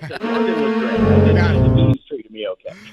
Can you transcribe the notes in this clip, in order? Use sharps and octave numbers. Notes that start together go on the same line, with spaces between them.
A3 A#3
F#1 G#3
A#1 C3